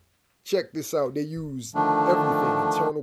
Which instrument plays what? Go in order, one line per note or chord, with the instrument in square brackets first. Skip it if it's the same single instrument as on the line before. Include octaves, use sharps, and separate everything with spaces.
[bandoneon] D3 D#3 F3 A3 D4